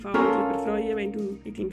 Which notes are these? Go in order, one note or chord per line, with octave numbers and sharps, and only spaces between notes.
C#4 F4 A4 A#4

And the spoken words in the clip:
Fall darüber freuen, wenn du in deinem